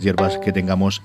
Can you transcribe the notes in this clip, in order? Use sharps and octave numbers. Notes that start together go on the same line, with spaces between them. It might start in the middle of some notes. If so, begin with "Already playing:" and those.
G3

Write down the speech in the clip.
hierbas que tengamos.